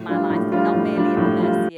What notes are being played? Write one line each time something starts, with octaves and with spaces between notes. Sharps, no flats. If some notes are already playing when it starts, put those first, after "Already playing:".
Already playing: A2
G3 D4 F4
A2
G3 D4 F4
A2
G3 D4 F4
A2
G3 D4 F4